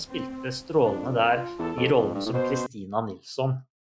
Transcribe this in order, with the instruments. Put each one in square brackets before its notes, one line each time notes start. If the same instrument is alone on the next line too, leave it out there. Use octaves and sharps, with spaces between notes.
[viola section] C4
[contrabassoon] F2 [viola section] D4
[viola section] F4
[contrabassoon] E2 [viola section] A4
[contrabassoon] F2
F2
G2
A2
[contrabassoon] B2 [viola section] C5